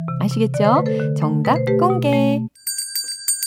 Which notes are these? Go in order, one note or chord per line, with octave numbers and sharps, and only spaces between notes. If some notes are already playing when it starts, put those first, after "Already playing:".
Already playing: E3
C3
C3
D3 D5
C5
A3 B4
A4 C5
D3
A3
B2 B4
C5
A3 G4 B4
B2
A3